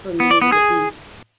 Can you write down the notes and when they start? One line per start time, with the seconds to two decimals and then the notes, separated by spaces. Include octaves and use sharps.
0.20 B3
0.31 D5
0.42 B3
0.52 G#4